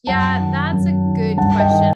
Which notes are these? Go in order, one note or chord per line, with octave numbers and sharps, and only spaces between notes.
F#2 F#5 A5
D#3
F#2
D#3
G2 F#5 A5
D#5 G5
D#3